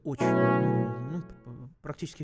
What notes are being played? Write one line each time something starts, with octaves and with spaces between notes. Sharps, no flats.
B2 F#3 A3 C#4 E4 B4